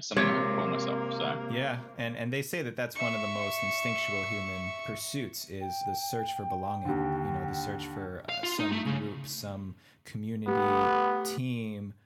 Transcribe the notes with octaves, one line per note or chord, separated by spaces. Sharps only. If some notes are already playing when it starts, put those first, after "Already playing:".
G#1 C3 A#3 C#5
E5 C#6
G5
D#2 D3
F5
F4
D#4
A3
C#3
A3 B3 G4